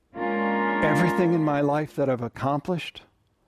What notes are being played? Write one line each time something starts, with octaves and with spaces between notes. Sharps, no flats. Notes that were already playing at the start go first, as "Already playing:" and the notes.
G#3 A#3 C#4 D4 F4 A#4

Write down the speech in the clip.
everything in my life that I've accomplished,